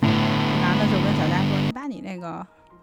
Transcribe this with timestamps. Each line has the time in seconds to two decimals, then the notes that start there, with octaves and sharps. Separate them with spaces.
0.03 A2 D3 B3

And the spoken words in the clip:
这男的就跟小佳说：“你把你那个